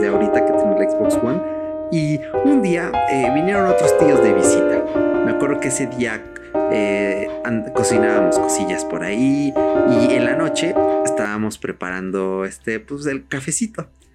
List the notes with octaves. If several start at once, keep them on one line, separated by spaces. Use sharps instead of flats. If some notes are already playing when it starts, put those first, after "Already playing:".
Already playing: F4 G#4
D#4 G4
D#4 G4
D#4
D4
D#4
G4 B4
F5 G#5
D#5 G5
D5 F5
B4 D5
G#4 C5
G4 B4
F4 G#4
D4 F4
D#4
D4 F4
D4 F4
D#4 G4
G4 B4
F4
D#4 G4
D#4 G4
D#4 G4
D#4 G4
D4 F4
D4 F4
D#4 G4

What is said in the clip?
de ahorita que tiene la Xbox One. Y un día eh, vinieron otros tíos de visita. Me acuerdo que ese día eh, cocinábamos cosillas por ahí y en la noche estábamos preparando este, pues el cafecito.